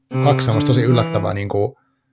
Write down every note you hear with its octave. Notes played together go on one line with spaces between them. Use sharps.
C3
D3
E3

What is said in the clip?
kaksi semmoista tosi yllättävää niin kuin